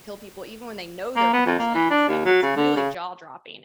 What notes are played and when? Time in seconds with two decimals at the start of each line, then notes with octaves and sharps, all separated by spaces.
1.16 A#3
1.33 B3
1.46 F2
1.59 A#3
1.74 E3
1.91 D4
2.08 D#2
2.25 F#3
2.43 C#3
2.57 D3
2.76 C#3